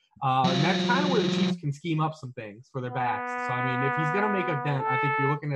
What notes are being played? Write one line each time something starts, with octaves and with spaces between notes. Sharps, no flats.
F#3 F4
B3
A4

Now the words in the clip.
Uh, and that's kind of where the Chiefs can scheme up some things for their backs. So, I mean, if he's going to make a dent, I think you're looking at